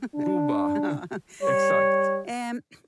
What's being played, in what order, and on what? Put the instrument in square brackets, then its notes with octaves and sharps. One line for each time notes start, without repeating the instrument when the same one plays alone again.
[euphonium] D4
[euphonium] G3 [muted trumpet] C#5